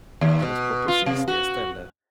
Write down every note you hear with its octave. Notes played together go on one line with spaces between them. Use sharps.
D#2
B2
F4
C3
F#4